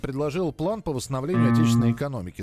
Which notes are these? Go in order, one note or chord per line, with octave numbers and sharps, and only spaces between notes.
A#2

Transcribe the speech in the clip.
предложил план по восстановлению отечественной экономики.